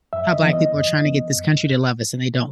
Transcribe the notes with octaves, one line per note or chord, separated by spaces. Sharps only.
F#2 E5
D#5
E3 B3
D#5
F#2
E3 B3
F#2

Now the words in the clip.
how black people are trying to get this country to love us and they don't